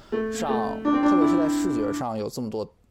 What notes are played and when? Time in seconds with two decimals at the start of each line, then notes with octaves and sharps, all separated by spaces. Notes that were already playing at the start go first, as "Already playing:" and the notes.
0.12 A3
0.49 A3
0.85 D4
0.93 C4
1.03 D4
1.21 E4